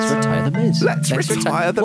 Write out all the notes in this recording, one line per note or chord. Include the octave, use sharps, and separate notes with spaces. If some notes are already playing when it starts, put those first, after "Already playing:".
Already playing: A3
C#3
E3 A3
D3
A3 E4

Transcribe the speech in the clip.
Let's retire the Miz. Let's retire The Miz.